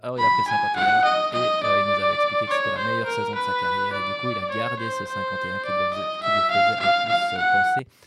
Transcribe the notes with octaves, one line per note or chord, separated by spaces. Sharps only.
B5
G#5
F#5
D#5
D#5
D5
C#5
C5
A#4
B4
D5
C#5
C5
C5
D5
D#5
E5
F5
F5
F5
F#5